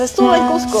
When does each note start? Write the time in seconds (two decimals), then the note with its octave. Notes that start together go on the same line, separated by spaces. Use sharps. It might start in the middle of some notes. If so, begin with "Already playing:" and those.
0.20 B3